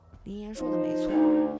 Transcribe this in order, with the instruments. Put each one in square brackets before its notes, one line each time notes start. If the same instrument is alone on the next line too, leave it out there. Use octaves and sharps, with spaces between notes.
[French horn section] F3 D#4 C5
[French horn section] D2 [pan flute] D#4